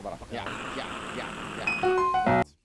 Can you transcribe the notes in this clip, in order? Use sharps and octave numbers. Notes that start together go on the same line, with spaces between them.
D#7
F#4
C6
F#5
B1